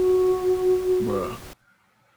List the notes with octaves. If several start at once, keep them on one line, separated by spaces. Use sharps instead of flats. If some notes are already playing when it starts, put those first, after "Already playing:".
Already playing: F#4